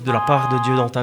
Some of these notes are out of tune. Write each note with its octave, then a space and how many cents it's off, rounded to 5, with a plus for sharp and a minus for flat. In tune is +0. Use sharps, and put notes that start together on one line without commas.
G#5 +0 C6 +0 D#6 +0